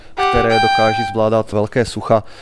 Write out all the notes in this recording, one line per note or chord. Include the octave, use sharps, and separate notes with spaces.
G4 F#5
G5